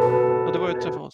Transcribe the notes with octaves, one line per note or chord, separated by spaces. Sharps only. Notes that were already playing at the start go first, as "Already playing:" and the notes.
Already playing: B2 A4 B4